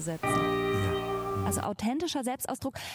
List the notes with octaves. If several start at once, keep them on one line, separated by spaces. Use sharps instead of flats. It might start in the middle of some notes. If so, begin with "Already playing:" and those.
A#1 G4 D#5